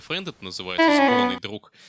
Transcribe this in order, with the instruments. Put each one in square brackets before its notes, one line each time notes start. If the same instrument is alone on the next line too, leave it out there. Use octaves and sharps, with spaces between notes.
[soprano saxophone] E4
D4
C#4
B3